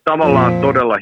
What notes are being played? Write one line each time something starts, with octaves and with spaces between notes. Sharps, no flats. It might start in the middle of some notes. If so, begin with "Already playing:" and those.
F2 A#2 F3